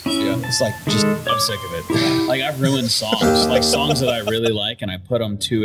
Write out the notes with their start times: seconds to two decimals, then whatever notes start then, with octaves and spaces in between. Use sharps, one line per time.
0.06 C#4 E4
0.44 A5
0.87 D#3 G#3 A4
1.27 C#5 D6
1.49 C6
1.90 E4 G4
3.21 D#2 G4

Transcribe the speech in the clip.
yeah. it's like just I'm sick of it. Like I've ruined songs, like songs that I really like, and I put them to